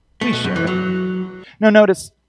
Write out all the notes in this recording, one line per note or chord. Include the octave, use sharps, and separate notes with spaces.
A3
B2
F#2
E3
F#3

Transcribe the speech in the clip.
please share it. Now, notice,